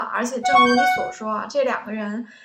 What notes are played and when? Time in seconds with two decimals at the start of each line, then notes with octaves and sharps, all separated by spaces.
0.44 F#5
0.55 C#6
0.66 G6
0.77 F#5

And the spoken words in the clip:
而且，正如你所说啊，这两个人